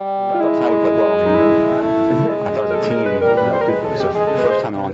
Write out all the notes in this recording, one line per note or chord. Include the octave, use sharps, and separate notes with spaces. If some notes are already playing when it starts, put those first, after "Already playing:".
Already playing: G3
F4
G#3 E4
D#4
E4
A3
G#3
A#4
A4
A#4
B4
G3 A#4
B4
C5
A#4
G#3 B4
A4
G4
G#3 G#4
A4
B4
C5